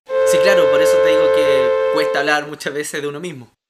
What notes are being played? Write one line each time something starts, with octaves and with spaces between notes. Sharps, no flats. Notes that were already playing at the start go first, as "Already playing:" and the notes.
A4 C5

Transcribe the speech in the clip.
Sí, claro, por eso te digo que cuesta hablar muchas veces de uno mismo.